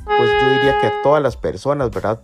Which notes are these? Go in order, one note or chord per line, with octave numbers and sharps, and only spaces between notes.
G#4